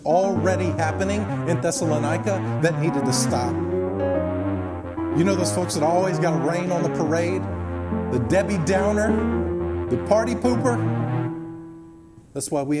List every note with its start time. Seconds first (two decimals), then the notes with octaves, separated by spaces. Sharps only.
0.10 B3
0.23 A#3
0.36 G2 A3
0.49 D4
0.63 D#4
0.78 G#2 D4
0.91 F#2
1.06 F2
1.20 G2
1.29 C#3
1.34 C3
1.48 B2
1.62 C#4
1.76 C4
1.83 A#2
1.90 B3
2.04 A2 B3
2.25 A2
2.46 A#2
2.59 D#3
2.74 D3
2.88 C#3 B3
3.02 B3
3.09 C3
3.15 A#3
3.29 F#2 F3
3.43 E3
3.57 F3
3.71 F#3
3.86 G3
3.92 G2
4.00 F#2 C#4
4.13 F2 D#4
4.28 F#2
4.42 G2
4.55 F#2
4.70 F2
4.84 F2
4.97 F2 E4
5.12 F#2 F4
5.25 G2 E4
5.40 G#2 D#4
5.61 G#2
5.73 G#2
5.81 A2 F4
5.96 G4
6.02 D#3
6.10 F#4
6.24 E3 F#4
6.34 E4
6.45 D3 E4
6.55 D4
6.65 D3 C#4
6.80 G#3
6.86 C#3
6.94 A#3
7.07 G#2
7.28 G2
7.50 F2
7.91 A3
8.23 E2
8.34 F2
8.48 E2
8.55 F#2
8.61 F2
8.75 E2 G#3
9.09 A3
9.18 A#3
9.31 F3
9.46 F3
9.60 E2
9.73 F2
9.87 F2
10.43 F2 F3
10.54 A#2
10.58 D#3
10.65 A#2
10.71 A2 E3
10.85 A#2 D#3
11.00 D#3
11.07 B2
11.13 E3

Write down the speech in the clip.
already happening in Thessalonica that needed to stop. You know those folks that always got to rain on the parade? The Debbie Downer? The party pooper? That's why we